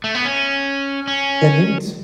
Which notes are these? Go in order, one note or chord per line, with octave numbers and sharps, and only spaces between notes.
A3
B3
C#4
C#4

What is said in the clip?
Er nimmt